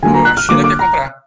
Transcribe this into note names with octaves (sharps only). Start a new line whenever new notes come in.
D3 F#3 A#3 G#5
A#5
F#6
F6
D3 F#3 A#3 D6
D6
A#5